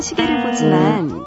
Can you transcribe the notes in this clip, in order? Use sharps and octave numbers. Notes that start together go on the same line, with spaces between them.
A#3 B3
D#3